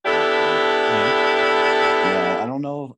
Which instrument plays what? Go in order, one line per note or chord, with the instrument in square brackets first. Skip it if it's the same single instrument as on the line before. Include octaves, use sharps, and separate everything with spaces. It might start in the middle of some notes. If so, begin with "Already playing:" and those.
[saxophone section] B3 D4 E4 G4 A4